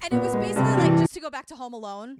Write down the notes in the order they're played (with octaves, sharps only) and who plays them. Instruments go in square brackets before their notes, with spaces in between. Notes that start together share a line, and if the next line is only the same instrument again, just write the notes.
[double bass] A#2 [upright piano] B3
[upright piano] G#3
[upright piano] G2 [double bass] C3
[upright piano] E3